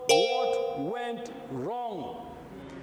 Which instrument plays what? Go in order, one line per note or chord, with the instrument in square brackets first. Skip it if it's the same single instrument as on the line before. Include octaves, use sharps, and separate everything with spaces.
[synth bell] A#4 C5 F5 G5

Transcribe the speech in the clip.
what went wrong.